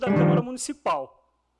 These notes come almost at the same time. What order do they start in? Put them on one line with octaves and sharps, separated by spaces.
G3 G#3 D4 D#3 F3